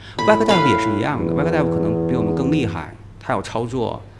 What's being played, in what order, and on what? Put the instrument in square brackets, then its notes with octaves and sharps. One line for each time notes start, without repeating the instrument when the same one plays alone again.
[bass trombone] A2 [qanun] B5
[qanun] B4 F5 B5
[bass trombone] E2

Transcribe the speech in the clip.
外科大夫也是一样的，外科大夫可能比我们更厉害，他要操作，